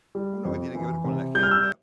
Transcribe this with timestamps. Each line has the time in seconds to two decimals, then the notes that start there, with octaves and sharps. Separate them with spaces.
0.15 G3
0.45 F2
0.75 E3
1.04 C3
1.35 G3 G6
1.43 F6
1.51 E6